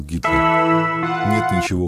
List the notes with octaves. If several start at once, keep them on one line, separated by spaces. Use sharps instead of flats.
E3 A4 E5 B5 E6
F4 F#5